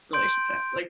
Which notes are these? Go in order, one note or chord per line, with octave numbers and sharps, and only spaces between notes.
C6 G6 D7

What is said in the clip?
relationship, like